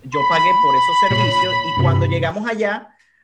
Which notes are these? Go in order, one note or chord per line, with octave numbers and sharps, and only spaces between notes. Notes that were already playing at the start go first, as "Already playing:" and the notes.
B5
A#2 C#5 C7
G2 C3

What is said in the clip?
Yo pagué por esos servicios y cuando llegamos allá,